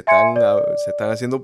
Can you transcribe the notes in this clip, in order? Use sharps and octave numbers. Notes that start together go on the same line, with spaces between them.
E5 G#5 C6 G#6 C#7
D5